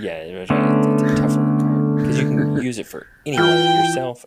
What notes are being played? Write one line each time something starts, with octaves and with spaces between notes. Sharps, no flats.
D3 A3 B3 C#4
E3 F4 G5